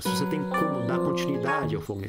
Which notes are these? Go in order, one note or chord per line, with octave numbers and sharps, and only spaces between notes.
F#3 A#4 B4
C4 D5
F3
G#4
C#5 G#5 A#5
D#2